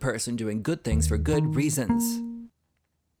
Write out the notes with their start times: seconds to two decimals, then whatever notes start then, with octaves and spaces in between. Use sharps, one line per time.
0.92 D#2
1.33 D#3
1.89 A#3